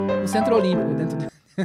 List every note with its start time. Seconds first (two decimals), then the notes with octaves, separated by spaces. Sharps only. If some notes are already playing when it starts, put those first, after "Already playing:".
Already playing: G2 G3
0.09 C5
0.33 G5
0.41 E5
0.52 A4
0.57 C5
0.72 C3 E3 A3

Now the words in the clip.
um centro olímpico dentro de-